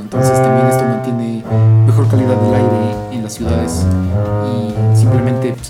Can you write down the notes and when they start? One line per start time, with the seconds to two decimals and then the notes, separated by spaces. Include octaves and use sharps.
0.13 C3
1.45 A2
2.10 G#2
3.42 E2
3.75 F#2
4.09 G#2
4.74 A2
5.07 C3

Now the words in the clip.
Entonces también esto mantiene mejor calidad del aire en las ciudades. Y simplemente, pues